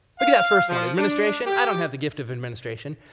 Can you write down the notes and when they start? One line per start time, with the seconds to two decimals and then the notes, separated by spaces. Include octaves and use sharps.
0.20 F5
0.69 F3
0.98 D4
1.46 G4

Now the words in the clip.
Look at that first one administration. I don't have the gift of administration.